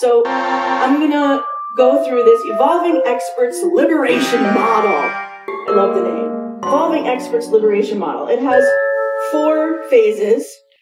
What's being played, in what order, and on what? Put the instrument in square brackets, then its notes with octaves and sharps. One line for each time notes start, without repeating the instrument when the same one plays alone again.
[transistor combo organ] C4 F4 A#4 C#5 G5 A5
[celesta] D6
E5
D#6
E5
G6
C5
F5
F4
[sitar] F2 C3 [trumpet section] D#4 [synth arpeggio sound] E4 G4
[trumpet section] F4 A#4 D6 [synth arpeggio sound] D#5
[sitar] G3
[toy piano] G4
[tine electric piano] G#3 A#3 [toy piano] A#4
[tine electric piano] F#3 B3 D4 [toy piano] C6
[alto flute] A4 [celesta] C#5 G#6 A6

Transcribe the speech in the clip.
So I'm going to go through this Evolving Experts Liberation Model. I love the name. Evolving Experts Liberation Model. It has four phases.